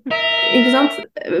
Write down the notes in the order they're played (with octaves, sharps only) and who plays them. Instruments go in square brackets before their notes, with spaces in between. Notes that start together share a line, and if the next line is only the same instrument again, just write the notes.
[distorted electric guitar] A#4 [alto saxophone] E5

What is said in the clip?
ikke sant?